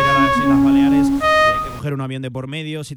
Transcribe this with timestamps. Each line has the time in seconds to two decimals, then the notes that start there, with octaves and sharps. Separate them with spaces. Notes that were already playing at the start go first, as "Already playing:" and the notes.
Already playing: C#5
0.16 C#4
0.35 B3
0.43 C#4
1.22 D#5